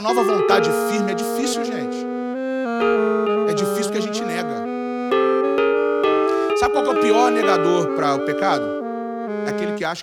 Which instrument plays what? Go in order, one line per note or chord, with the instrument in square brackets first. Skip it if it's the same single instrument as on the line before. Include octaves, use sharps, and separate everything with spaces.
[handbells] F#4
G4
G#4
A4
[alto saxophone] A#3 [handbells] G#4 A#4
[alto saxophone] B3
A#3
B3
C4
A#3
[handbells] G#4 A#4
[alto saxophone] A3
[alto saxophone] G#3 [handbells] G#4
[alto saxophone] A3
G#3
G3
G#3
A3
G#3
A3
A#3
B3
[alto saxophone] C4 [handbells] G4 A4
[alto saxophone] C#4
[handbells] G#4 A#4
[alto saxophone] D4
[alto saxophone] D#4 [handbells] G4 A4
[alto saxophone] E4
[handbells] G#4
[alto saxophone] D4
E4
[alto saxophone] D#4 [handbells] G#4
[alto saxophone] D4 [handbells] G4 A4
[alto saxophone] C#4
D4
D4
A#3
G#3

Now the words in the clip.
nova vontade firme é difícil, gente. É difícil porque a gente nega. Sabe qual é o pior negador para o pecado? É aquele que acha